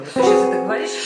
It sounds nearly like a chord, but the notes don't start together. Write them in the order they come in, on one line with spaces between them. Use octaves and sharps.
C4 B4 F#4 G#4